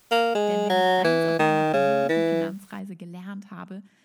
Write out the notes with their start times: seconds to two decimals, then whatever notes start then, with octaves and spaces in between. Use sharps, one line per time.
0.12 A#3
0.35 G#3
0.69 F#3
1.04 E3
1.39 D#3
1.73 C#3
2.09 E3